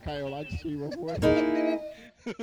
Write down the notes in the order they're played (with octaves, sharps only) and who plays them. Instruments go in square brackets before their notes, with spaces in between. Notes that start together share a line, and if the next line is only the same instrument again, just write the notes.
[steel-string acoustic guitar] A#3 D#4 E4 G#4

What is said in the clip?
caiu lá de cima, foi.